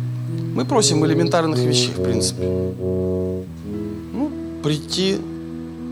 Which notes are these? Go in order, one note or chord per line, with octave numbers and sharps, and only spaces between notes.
E3
C#3
B2
F#2
F#2
F#2
G#2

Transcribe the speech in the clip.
Мы просим элементарных вещей, в принципе. Ну, прийти